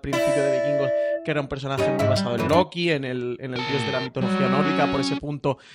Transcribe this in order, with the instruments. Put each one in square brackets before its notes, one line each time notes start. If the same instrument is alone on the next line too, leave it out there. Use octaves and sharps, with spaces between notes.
[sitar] E4 [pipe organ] D5
[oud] G3 C#4 D#4
G#2 E4 E5
G3
F#2 D3 E3
F#2 D4
[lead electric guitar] A#4 A5
[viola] F#3 [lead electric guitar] G3
[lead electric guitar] C#4